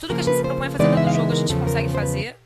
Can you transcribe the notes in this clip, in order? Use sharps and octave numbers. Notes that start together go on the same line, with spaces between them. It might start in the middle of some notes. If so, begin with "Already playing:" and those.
C#3 F3 A#3 A#4
B4
C5
C#3 E3 G#3 B3 D#4 D5
E5
F5
E5
A#4
E2 C#3 F3 A4
A#4
C5
B4